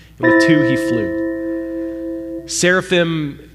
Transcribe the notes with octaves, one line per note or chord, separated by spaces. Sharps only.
E4 C5 A6 A#6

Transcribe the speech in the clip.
And with two, he flew. Seraphim